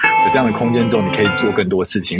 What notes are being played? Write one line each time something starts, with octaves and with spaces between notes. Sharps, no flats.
E3 A4
C4
A3
E3
E3
C4
D3
C4
B3 F5
G3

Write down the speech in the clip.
的这样的空间之后，你可以做更多事情。